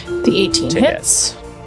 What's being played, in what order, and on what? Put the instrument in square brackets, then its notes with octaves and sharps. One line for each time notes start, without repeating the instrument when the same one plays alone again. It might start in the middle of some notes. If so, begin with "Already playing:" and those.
[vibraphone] F4
E4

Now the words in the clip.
The 18 To hit. hits.